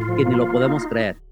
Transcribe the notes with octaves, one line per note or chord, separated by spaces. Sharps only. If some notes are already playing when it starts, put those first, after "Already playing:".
Already playing: A2 F4
F3
A#3
A#3
D#4